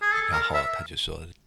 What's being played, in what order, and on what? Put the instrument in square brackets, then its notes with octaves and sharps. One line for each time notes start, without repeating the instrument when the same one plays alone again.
[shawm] G#4
A4
A#4
E5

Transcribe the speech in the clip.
然后他就说